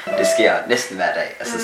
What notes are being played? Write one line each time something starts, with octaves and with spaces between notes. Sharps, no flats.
E5
D5
E5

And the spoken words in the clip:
det sker næsten hver dag, altså Mm.